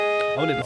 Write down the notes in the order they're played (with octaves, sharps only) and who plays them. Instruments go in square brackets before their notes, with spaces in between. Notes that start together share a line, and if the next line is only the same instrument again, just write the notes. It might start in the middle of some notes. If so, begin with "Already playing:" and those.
Already playing: [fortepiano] G#4 [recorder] D#5
[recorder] F5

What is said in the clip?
Ja men det är bra.